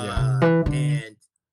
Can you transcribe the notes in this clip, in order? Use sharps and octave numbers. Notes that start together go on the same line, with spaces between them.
C3
E3
D3